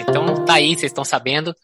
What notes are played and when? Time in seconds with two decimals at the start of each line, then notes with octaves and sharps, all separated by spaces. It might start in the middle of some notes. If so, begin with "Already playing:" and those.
Already playing: F4
0.08 C3
0.28 D#3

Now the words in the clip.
Então tá aí, vocês estão sabendo.